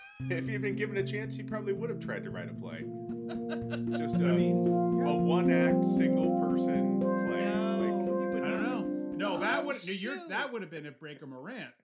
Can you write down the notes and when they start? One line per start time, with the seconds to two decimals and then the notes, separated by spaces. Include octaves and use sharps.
0.20 C3
0.47 C3
0.72 A3
0.99 C3
1.25 C3
1.51 A3
1.77 E3
2.04 A3
2.31 A#2
2.56 A#3
2.82 F4
3.09 A#3
3.35 A#3
3.62 A#2
3.87 F4
4.13 F3
4.40 A#3
4.66 F4
4.92 A#3
5.19 F3
5.45 C4
5.70 G3
5.97 C4
6.23 F4
6.50 C4
6.76 G3
7.01 C5
7.28 F4
7.54 G3
7.80 F4
8.07 C5
8.33 C4
8.59 D4
8.85 D4
9.12 D4
9.38 F4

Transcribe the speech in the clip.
if he'd been given a chance, he probably would have tried to write a play. Just a, I mean, yeah. a one act single person play. No, Like, he would I not. don't know. No, that Oh, would you're, that would have been if Breaker Morant.